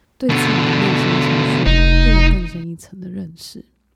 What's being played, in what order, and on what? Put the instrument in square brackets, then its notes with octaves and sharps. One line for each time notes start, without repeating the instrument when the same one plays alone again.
[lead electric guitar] B2 D3
[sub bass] F1 [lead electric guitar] D#4